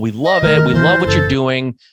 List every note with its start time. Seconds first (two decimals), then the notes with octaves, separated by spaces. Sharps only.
0.24 D#5
0.42 D#3 A3 A#4
0.73 E3 C5
1.06 F#1 A4